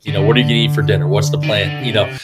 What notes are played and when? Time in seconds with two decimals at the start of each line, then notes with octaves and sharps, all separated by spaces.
0.08 D3
1.43 D#3
1.50 D3
1.80 C3